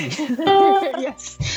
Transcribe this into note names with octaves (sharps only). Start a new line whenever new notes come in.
G4